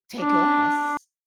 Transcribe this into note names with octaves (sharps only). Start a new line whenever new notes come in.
D4